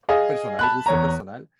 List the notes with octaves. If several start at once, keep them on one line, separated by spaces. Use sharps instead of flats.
G#4 D#5 F5
A5 B5 F#6
E2 C#5 A#5